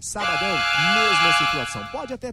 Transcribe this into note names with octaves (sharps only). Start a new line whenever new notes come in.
F5 G#5 D6 E6 F#6